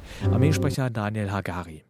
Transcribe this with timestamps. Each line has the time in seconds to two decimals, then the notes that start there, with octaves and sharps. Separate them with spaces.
0.21 G2 F#3 C4 F#4 C5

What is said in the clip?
Armeesprecher Daniel Hagari.